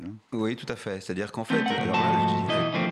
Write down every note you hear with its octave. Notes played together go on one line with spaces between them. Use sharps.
G3 A3 B3 C4
A#4 F#5
F2 A2 C3
C2 G#2 F3 A3 F#4 A5
B2 E3 E4 D#5
D3 E3 F3 A3 A#3 C4